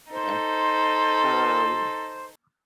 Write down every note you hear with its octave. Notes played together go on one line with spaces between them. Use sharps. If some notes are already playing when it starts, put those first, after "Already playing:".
D#4 A4 C5